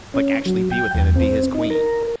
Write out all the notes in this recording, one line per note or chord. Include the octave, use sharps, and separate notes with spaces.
C#4
F#3
G5
E2
C4
D#4
A#4